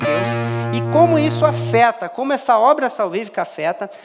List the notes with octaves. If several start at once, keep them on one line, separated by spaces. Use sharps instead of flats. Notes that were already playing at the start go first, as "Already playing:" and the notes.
A#2 D5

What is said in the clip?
Deus e como isso afeta, como essa obra salvífica afeta